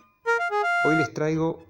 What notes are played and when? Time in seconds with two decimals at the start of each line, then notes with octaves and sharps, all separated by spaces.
0.27 A#4
0.39 F5
0.51 G#4
0.63 F5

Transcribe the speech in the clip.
Hoy les traigo